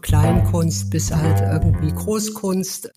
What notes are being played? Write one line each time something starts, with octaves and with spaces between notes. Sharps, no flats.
G2
A2
G2
G2
F2
G2
G2
F2